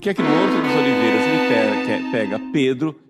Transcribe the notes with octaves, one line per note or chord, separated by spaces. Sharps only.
A3 B3 C4 D#4 F4 G#4
B3 D#4 A5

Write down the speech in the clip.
que é que no Horto das Oliveiras ele pega Pedro,